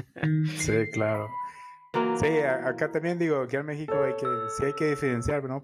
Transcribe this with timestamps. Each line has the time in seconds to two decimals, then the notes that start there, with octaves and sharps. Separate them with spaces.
0.23 D#3
0.60 C7
1.14 B5
1.94 E3 F#3 A#3 F4
3.88 A4 C#5
4.25 E6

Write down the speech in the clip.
sí, claro. Sí, acá también digo, aquí en México hay que, sí hay que diferenciar, ¿no?